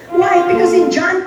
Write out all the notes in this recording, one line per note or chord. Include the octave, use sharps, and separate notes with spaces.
F4
A#3 A4